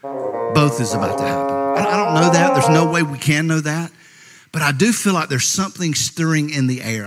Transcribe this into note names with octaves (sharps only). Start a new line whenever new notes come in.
C#3
C3
G#2
A#2
A#2
C#3
D#3
C3
C#3
G#3
A#3
C4
C#4
C4
A#3